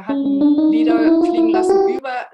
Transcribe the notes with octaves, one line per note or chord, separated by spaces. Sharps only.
C#4
C#4
D4
D#4
E4
D#4
E4
F4
E4
F#4
G4